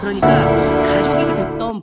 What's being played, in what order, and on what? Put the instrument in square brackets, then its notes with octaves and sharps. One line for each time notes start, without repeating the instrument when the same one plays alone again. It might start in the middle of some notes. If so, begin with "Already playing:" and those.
[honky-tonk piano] D2 A#2 [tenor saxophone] D3 [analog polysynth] E4 [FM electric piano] E5 F#5